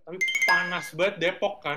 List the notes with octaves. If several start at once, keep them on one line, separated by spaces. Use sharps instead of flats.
C7
G7
C#7
C7
G#6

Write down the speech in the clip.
Tapi panas banget Depok kan.